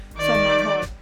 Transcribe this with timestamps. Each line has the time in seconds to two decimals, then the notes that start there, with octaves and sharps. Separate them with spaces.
0.18 D#3 D5